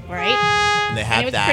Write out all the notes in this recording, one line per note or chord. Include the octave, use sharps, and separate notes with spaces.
G#4